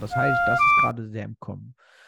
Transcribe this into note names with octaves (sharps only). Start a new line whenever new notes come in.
F5
D6